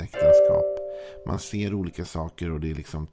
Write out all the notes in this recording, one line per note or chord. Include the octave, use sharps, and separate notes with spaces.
G4 A4 C5 D5 F5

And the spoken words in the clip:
äktenskap. Man ser olika saker och det är liksom